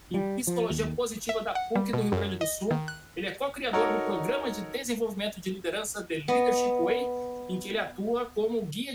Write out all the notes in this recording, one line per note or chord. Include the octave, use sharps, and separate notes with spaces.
G3
F3
D#2
E5
F#5
G3
B2
F#2
D#5
D#3
F#6
D#4 F#4 A4 A#4 C#5
B3 D#5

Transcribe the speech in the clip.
em psicologia positiva da PUC do Rio Grande do Sul. Ele é co-criador do programa de desenvolvimento de liderança The Leadership Way, em que ele atua como guia